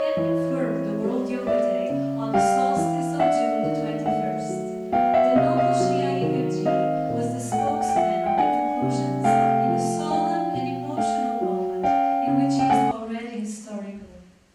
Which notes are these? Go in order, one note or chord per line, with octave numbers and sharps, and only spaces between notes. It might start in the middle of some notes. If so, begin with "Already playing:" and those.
Already playing: C#5 D#5
E3
C4
G3
B3 D5 E5
C#3
G3 F5 G5
E3
D4 E5 F#5
D#3
A3 E5 F#5
F#3
B3 F5 G5
E5 F#5
C3 D#5 F5
D#5 F5
F#3
D#3
C4 D#5 F5
A#2
A3 F#5
G5
F#5
G5
F#5
G5
F3 E5 F#5
G5
D4 F#5 G#5
C3
A3 F5 G5
F3
D4 F5 G5
B2
A3 F5 G5
F#3
C#4 F5 G5
C#3
G5
A3 F#5 G#5